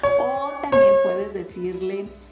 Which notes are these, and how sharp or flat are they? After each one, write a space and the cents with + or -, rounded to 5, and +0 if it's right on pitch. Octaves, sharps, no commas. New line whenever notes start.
C#5 +20
C#5 -35